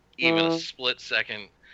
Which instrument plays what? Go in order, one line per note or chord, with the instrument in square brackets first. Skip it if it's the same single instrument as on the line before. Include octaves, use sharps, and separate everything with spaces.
[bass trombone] E3